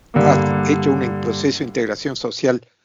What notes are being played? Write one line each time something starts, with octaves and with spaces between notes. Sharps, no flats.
G2 D3 G3 A#3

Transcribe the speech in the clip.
ha hecho un proceso de integración social